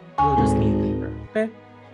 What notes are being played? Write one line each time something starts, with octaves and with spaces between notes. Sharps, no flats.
D2 G#5 C#6
G#1 A2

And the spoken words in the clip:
we'll just meet later. Okay?